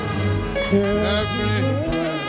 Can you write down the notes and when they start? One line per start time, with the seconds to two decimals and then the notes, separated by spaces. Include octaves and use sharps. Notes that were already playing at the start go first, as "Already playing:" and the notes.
0.03 A2
0.14 G2
0.35 F#1
0.69 G#1
0.93 E2
1.19 G#1
1.43 G#2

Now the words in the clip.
Every